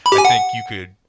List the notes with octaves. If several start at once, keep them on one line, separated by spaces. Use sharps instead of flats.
B5
G4
G#5
F#5